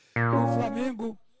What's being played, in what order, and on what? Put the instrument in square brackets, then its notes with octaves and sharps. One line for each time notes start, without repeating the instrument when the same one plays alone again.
[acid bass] A#2
[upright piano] C#4